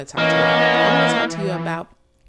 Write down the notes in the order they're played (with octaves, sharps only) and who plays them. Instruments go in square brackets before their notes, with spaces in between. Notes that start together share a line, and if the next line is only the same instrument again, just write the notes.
[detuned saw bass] E3 [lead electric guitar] A#3 [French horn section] B3 C#4 [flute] D#5